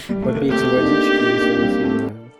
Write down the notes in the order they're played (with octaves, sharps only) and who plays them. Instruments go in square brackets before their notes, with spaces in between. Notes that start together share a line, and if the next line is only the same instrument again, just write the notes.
[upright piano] G3
A3
A#3
[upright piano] A3 C4 [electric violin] G4
[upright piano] D#4
A#3 D4
C4 D#4
A#3 D4
C4
G3 A#3
A3 C4